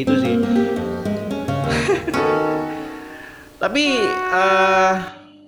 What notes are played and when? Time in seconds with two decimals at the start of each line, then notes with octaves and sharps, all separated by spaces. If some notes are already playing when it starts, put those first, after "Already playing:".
0.07 C4
0.25 A#3
0.43 A#3
0.56 G4
0.76 F2
1.05 G#3
1.31 C#4
1.48 C#3
1.64 D#2
2.14 D#3 B3 C#4 F#4 A4
3.87 F#4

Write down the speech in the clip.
gitu sih. Tapi eh